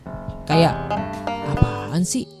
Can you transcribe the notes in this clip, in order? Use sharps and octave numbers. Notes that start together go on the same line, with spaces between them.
F#1
E2 C3 G#3
G#3
G2 A3
A#3
D3 G3
B3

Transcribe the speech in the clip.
Kayak apaan sih?